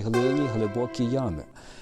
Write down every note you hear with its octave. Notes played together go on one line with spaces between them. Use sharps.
E4 F#4 C5